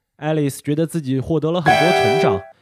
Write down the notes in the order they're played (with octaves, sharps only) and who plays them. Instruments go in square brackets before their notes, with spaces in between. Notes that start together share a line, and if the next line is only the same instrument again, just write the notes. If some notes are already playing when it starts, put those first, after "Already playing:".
[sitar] D#3 G3 [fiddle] E5 G5 [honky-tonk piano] F#5 G#6